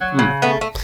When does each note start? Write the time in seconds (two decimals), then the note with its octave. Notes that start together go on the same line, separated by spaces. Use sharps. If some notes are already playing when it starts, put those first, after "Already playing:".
Already playing: F#3
0.19 C#3
0.42 A3 B3
0.61 A3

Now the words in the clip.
Mm.